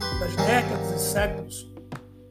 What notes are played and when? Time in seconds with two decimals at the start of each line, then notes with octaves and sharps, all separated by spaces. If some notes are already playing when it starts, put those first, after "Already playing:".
0.01 G4 B4 C6
0.37 D#3 F#3 G3 A#3 C4 C#4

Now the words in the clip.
das décadas e séculos.